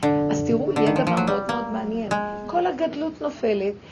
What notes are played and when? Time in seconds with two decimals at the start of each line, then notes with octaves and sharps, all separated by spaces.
0.03 D3
0.76 D3
0.86 D#3
0.96 F3
1.07 F3
1.17 F#3
1.27 G3
1.49 A#3
2.11 G#3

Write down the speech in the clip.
אז תראו, יהיה דבר מאוד מאוד מעניין. כל הגדלות נופלת,